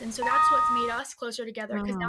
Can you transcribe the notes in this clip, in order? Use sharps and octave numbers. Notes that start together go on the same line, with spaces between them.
A#5 D#6 A#6